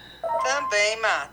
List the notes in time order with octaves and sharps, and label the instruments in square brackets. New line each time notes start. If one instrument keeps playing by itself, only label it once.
[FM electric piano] E5
A#5
E5
C6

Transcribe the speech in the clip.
Também, Má.